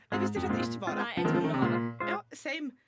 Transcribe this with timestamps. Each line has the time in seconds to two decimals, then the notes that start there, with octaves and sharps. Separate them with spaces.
0.12 G#2 G#3 C4 F4
0.36 F2
0.43 G#2
0.49 A#2 G#3 C4 F4
0.87 G#3 C4 F4
1.17 F3
1.25 D#3 G#3 C4 F4
1.35 F3
1.44 D#3
1.54 C3
1.62 A#2 G#3 F4 C5
2.00 G#3 F4 C5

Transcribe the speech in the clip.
Jeg visste ikke at det ikke var det. Nei, jeg trodde det var det. Ja, same.